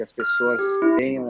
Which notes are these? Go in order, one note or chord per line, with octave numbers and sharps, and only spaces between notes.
F6
G4
E4